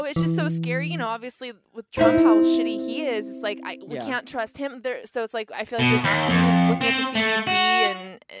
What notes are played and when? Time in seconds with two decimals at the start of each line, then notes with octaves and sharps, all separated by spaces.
0.16 E3
1.97 C4 D#4 E4
5.79 B2
6.04 D#2
6.29 F2
6.81 C4
7.15 A3
7.47 F#4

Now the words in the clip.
Oh, it's just so scary. You know, obviously with Trump, how shitty he is. It's like I, we Yeah. can't trust him. There, so it's like I feel like we have to be looking at the CDC and